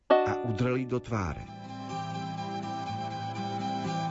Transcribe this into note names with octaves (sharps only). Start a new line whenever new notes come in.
D4 F#4 D#5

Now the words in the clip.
a udreli do tváre.